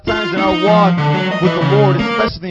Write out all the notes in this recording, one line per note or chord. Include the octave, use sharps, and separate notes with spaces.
F4
D#4
F3
D3
F#3
D#5
E3
C#3
A#3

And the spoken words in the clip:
of times in our walk with the Lord, especially